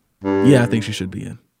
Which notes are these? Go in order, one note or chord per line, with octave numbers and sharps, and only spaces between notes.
G2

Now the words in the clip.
Yeah, I think she should be in.